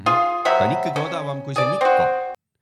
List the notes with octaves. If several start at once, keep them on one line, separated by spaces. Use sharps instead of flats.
F4 G#4
C3 F#3 E5 B5
C#4
G#4 D5
C4 F#4